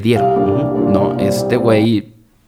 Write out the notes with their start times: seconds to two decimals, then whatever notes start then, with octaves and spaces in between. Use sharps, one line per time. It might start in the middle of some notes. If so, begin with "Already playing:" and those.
0.16 C2 F5
0.36 A#2 G3 A#3 D4
0.56 C2
0.75 A#2 G3 A#3 D4
0.96 C2
1.16 A#2 G3 C4
1.36 C2
1.55 A#2 G3 C4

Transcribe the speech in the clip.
dieron. No, este güey